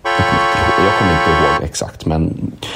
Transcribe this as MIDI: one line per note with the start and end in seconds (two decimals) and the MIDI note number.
0.05 1.57 65
0.05 1.57 69
0.05 1.57 73
0.05 1.57 79
0.05 1.57 83
0.05 1.57 85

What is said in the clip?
jag kommer, inte ihåg, jag kommer inte ihåg exakt, men